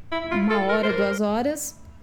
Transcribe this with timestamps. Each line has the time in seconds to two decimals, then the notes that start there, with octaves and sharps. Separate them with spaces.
0.12 E4
0.32 F4
0.50 A4
0.69 A#4
0.83 C5
0.89 A#4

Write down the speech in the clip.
uma hora, duas horas,